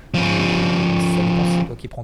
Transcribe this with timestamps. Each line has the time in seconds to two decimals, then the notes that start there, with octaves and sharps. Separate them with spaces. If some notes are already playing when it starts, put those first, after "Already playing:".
0.14 F3 C#4